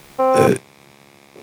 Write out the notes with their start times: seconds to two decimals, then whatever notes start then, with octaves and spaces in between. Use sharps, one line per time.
0.19 C4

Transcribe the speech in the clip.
eh,